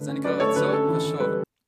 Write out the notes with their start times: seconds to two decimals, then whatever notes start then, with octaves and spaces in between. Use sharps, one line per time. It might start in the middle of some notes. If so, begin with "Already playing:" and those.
Already playing: D3 A3 B4
0.09 C#4
0.24 F#3 B4 D5
0.40 A3 A4 C#5
0.56 D3 B4
0.72 C#4 A4
0.88 E3
1.04 E3
1.20 G3 B4